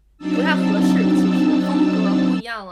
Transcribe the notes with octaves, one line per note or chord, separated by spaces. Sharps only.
F#3 C4 D4 D#4 A5 E6